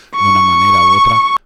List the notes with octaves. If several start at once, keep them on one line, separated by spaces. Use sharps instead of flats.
C#6